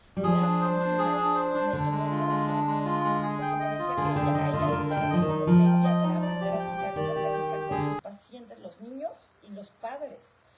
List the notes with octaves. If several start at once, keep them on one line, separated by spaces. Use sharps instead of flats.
G3
F3 G#4
D4
C5
D4
G#4
D4
C5
D4
D3 D4
G#3
F4
G#3
D4
G#3
F4
G#3
G#4
G5
D#5
F4
D3 G#4
D3 G5
D3 D#5
D3 F4
D#3
D3 A#4
G5
D3
F3 D#5
D#3
D#4
F3 A#4
G5
D#5
D#4
D5
G4
G5
G4
D#3 D5
G4
G5
G4
D3 G#4